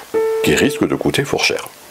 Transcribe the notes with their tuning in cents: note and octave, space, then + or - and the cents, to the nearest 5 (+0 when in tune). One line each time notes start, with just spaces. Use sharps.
A4 +15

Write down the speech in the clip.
qui risque de coûter fort cher